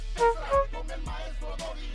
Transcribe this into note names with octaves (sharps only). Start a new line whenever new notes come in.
A#4
C#5